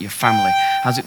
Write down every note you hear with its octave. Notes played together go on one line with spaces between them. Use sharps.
G5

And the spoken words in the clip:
your family? How's it